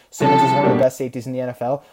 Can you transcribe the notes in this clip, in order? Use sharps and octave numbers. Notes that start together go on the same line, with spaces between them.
C2 C3 F3 A4
B2 G3 A#3 D4 G4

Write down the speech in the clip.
Simmons is one of the best safeties in the NFL.